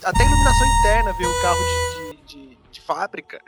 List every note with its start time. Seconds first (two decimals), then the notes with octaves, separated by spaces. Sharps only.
0.15 D#1 G#1 A#5
1.24 E2 B4